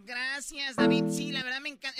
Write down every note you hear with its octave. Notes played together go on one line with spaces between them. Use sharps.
E3 G#3 B3 E4 A4